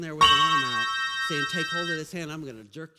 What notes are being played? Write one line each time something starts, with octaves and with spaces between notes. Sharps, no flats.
C#6 E6 G6 A#6 F7 F#7